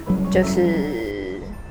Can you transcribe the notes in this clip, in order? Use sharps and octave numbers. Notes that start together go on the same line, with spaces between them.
F#3 G3 C#4